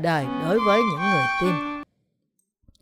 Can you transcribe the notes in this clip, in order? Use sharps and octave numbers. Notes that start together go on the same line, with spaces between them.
B3 C#4
C6 D6
G5 C#6
D4